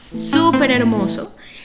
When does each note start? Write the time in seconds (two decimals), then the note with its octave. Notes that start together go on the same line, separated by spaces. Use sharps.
0.11 E3 A3
0.33 A2 C#4
0.53 E3 A3 C4
0.74 A2
0.95 E3 A3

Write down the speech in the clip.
súper hermoso.